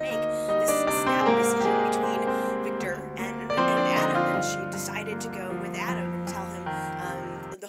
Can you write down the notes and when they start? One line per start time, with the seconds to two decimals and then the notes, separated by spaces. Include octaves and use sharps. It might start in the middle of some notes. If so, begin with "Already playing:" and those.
Already playing: D2 D#4 D#5
0.10 A#3 D#4 D#5
0.48 G3 D#4 D#5
0.68 D4 D5
0.87 C3 D4 D5
1.06 C4 C5
1.21 G#4
1.26 G#2 A#3 A#4
1.60 G4
1.65 G#2 G#3 G#4
2.03 A#3 C5
2.15 A#4
2.27 C4 C5
2.42 G3
2.80 D2
3.19 A#3
3.50 D5
3.57 F3 C4 C5
3.77 D4 D5
3.96 D3 D#4 D#5
4.15 F4 F5
4.34 G2 F4 F5
4.73 G2
5.12 A#3
5.50 F3
5.88 F2
6.27 F2
6.66 D#3
7.05 C3